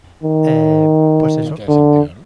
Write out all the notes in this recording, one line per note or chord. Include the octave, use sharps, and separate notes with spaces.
D#3
D3